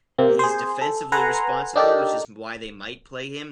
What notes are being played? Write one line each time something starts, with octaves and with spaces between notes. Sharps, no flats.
C3 A#3 C4
G#4 C5
A4
A4 B4 F#5 G#5 A#5 C6
D4 D#4 G4 A4 A#4 D5